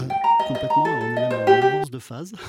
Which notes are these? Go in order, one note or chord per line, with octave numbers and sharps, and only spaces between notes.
G5
A#5
D#5
D#5
A#5
A4
A4
D#5
C5
G4
G4